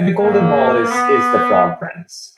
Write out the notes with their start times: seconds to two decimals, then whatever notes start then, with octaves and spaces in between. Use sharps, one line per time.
0.19 G#2 D#3 F#3 A#3
0.90 B3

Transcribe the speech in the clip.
The golden ball is is the frog prince.